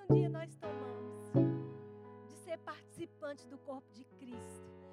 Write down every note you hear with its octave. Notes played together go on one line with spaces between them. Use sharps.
C#3 G#3 D#4 F#4 A4
C3 F#3 C#4 E4